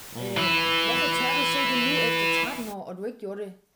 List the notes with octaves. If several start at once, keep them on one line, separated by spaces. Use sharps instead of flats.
E3 E4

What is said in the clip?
Mm. Øh, hvorfor tør du se det nu efter 13 år, og du ikke gjorde det